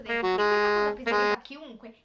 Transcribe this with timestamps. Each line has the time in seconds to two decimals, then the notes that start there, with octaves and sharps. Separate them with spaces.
0.09 A#3
0.23 F#3
0.38 G#3
1.07 A#3
1.12 G#3